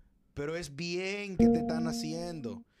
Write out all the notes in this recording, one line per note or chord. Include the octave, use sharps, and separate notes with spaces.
A#3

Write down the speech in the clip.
pero es bien que te están haciendo.